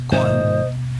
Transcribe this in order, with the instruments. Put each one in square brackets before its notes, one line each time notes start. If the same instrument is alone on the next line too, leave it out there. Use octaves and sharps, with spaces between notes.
[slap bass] G#2 D#3 F3 [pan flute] C5 [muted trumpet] D#5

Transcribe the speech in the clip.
kon.